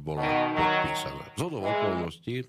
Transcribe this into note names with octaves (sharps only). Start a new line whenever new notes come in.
B2 D#3
D#3 F#3
E3 G#3